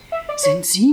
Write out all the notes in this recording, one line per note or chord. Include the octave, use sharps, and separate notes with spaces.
E5
D5
C#5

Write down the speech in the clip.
Sind Sie